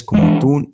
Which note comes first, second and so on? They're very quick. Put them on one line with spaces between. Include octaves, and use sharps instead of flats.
G#3 E3 D4